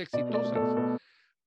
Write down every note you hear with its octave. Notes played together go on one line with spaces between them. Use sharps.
B2 D5
A3 D5
A3
A4
B2
B2 A4